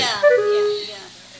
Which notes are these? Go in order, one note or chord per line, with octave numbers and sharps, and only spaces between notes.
D5
B4
G#4